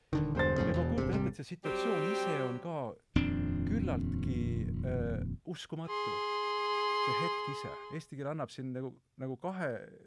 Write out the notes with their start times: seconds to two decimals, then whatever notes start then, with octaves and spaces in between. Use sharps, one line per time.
0.13 D#1 D3 D#3
0.35 E1 G2 D3 C5 A6
0.58 F2 A2 C#3
0.74 E2 B2
0.98 G1 C3
1.11 G#1 C3 G3
1.64 F#3 G3 C4 G4
3.15 D#1 F2 C4 D4
5.87 G#4 C6